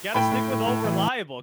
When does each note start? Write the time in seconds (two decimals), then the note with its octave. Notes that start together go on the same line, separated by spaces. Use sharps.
0.14 A2 G5 B5
0.31 A2
0.50 A2
0.67 A2
0.84 E3